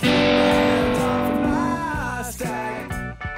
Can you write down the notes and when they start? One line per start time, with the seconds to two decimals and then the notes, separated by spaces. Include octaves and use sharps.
0.04 B3 D4